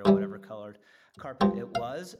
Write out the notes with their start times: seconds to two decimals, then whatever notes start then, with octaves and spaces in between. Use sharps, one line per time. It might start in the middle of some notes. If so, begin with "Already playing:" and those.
0.05 G2 E3 G3
1.41 G2 F3 G5
1.75 F5